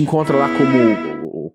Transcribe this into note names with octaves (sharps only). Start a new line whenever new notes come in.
B3 E4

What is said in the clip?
encontra lá como.